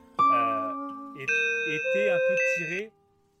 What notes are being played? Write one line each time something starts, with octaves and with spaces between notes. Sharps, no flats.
C#4 D6
A#4 G6 D#7 E7
C5
B6 E7